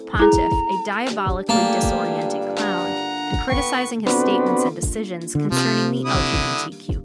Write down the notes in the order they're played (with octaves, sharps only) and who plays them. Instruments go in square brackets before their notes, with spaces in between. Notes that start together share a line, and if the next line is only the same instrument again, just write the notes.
[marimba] E4 G#4 [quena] A#5
[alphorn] G2 [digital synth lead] A3 [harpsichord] A#3 A5 [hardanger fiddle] G4 G#4
[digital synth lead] D4 [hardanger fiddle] F#5 A#5
[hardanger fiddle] B3 C#6 [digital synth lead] G5
[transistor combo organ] B3 C4 D4 F#4 B4
[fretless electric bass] D3
[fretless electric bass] C3 [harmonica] F3
[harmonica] D3 E4 D#6